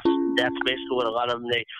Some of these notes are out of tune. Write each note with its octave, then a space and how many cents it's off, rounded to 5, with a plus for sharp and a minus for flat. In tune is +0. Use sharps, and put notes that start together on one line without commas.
C#4 +0 F4 -30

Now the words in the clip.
that's that's basically what a lot of them they